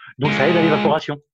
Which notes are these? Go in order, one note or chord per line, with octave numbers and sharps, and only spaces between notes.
G#3 F4